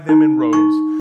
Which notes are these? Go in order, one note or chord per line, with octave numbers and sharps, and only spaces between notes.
D#4
D#4 C#6